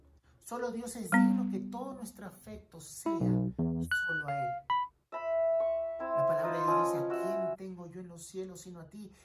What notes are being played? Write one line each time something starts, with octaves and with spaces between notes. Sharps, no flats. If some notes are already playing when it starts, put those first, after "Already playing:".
G3 B3
E4
B1
E2
F#6
F5
B5
E5 B5
C#6
C4 E4
D#4 F4 B4 C5
F3 C#4 D#5 E6
F#4 E5